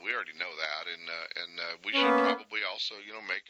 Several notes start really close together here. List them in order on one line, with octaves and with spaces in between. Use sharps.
C#4 B4 B3 A#3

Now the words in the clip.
We already know that, and uh, and uh, we should probably also, you know, make